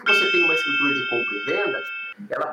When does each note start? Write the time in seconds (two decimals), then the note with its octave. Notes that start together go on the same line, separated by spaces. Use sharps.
0.06 F6 G6 C#7 E7 G7